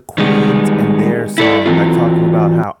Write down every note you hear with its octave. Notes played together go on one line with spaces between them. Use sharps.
D#3 G3 G#3 B3
E4 A4 D5
E3 F#3 C4 F4